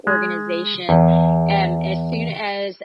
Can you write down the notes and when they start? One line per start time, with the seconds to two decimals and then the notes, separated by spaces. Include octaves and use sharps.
0.07 G#3
0.89 E2